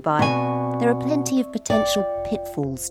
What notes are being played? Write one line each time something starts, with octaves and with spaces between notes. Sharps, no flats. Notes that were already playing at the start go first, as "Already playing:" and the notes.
B2 C4 D5 G#5 C#6
D5 G5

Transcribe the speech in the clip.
by, there are plenty of potential pitfalls